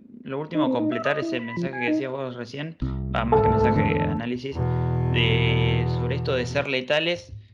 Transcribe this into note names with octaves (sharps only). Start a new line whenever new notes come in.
D#4
C4
D#4
E5
D#5
E4
B5
F3
G#5
D#4
C2
G#1 D2 A3 A4
E2 D3
E2 B2